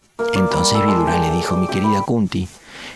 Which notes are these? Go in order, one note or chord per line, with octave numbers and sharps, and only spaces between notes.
A#3
D5
G3
A4
G#3
G5
G5
D5
G4
B5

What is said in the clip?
Entonces Vidura le dijo, mi querida Kunti,